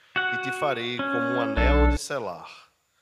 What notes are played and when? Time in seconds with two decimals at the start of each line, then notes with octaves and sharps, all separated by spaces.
0.16 F#4 F#5
0.99 C#4
1.57 B1 D4 A4